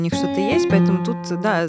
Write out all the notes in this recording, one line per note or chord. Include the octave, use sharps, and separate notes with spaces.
C#4
F4
F3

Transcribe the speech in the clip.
них что-то есть, поэтому тут, да,